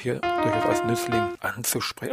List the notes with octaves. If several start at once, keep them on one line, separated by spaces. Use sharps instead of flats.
F4
D#4
F4
D#4
F4
F4